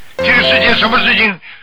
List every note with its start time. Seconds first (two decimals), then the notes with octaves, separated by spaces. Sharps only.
0.19 F2 C5
0.36 G3
0.44 E5
0.52 F2
0.69 A#3 F5
0.86 G3